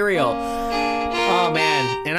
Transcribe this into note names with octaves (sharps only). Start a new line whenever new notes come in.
A#3 C#4
D4 G#4
F4 A#4
G4 A#5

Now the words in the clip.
real. Oh man, and